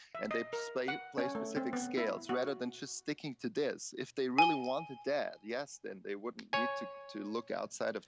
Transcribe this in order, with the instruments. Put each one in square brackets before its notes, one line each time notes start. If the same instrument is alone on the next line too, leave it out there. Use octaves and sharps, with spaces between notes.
[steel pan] E5
D#5
A#4
F#5
C#4
A3
C4
B3
E4
F#4
[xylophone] G#5 G7
[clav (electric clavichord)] C#5 G#5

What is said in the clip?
and they play play specific scales rather than just sticking to this. If they really wanted that, yes, then they wouldn't need to to look outside of